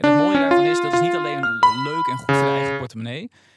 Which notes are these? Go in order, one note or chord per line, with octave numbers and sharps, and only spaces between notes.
D4
C#4
F4
F4
F6
B5
C#3